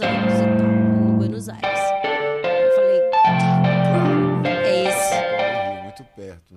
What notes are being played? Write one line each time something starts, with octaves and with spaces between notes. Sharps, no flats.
A2 G3 C4 C5 F5
D5 G5
A4 D5
C5 F5
A5
C3 F3 A3 G5
D5 G5
F4
D4 G4
C5 F5
D5 G5
C5 F5
D5 G5